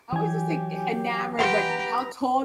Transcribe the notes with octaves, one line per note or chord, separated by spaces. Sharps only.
E3 F#3 G4 G#5
G4 B4 F5 F#5 A#5 C6